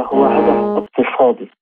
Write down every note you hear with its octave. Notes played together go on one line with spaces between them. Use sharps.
A#2 G#3